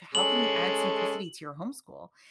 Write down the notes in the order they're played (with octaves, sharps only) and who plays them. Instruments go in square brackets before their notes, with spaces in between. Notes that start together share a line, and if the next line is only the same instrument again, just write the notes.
[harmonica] G#3 C#4 A4 [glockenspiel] F#7